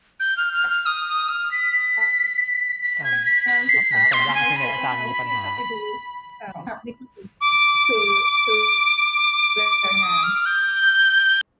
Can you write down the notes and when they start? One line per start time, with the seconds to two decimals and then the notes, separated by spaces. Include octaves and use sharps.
0.20 G6
0.37 F6
0.53 F6
0.69 F6
0.86 D#6
1.08 D#6
1.29 F6
1.51 B6
2.82 B6
3.04 G#6
3.26 B6
3.47 B6
3.69 C7
3.91 B6
4.13 C6
4.35 G#5
4.56 B5
7.41 D6
10.03 D#6
10.24 F6
10.46 G6